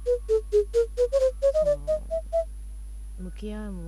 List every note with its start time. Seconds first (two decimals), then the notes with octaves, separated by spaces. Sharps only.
0.06 B4
0.29 A4
0.53 G#4
0.74 A#4
0.98 B4
1.12 C#5
1.20 C5
1.42 C#5
1.54 D#5
1.65 D5
1.88 D#5
2.11 E5
2.33 E5